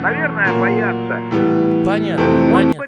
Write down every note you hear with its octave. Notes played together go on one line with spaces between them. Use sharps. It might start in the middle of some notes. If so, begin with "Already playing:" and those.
Already playing: E2 B2 F#3 A3 C#4
A#2 F#3 A#3
A2 E3 G3 B3
F2 C3 E3 A3 C4